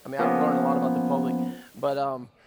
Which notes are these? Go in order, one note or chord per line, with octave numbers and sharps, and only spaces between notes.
F3 A#3 B3 C#4